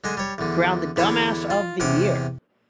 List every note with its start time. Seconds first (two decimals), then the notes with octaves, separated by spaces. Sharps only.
0.04 D3 G#3 D#5 G#5
0.17 G3 C#5
0.38 E2 D3
0.96 E2 D3 E4 C#5
1.50 F4
1.80 E2 C3 C#4 F#5 D6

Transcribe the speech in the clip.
Crown the Dumbass of the Year.